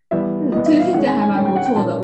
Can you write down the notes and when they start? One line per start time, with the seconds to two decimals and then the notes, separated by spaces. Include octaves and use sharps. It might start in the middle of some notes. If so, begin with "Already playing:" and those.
0.11 E3 G3 B3 E5
0.52 E3 G3 B3 D#5
0.66 E5
0.80 F5
0.93 D#3 G#3 C#4 F#5
1.07 G#5
1.21 G#5
1.35 D#3 G#3 C#4 G5
1.45 G5
1.56 F#5
1.66 G5
1.75 A#2 G3 A#3 C#4 A5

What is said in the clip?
嗯，其实听起来还蛮不错的。